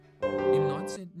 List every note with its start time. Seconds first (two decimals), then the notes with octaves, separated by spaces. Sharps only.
0.22 G2 C5
0.38 G4